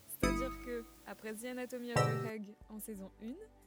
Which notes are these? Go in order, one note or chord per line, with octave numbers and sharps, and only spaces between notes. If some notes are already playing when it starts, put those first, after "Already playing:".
G1 E4 D#6 C#7
G#2 B2 D3 G4 E6 A#6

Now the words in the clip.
C'est-à-dire que, après The Anatomy of a Hug en saison 1,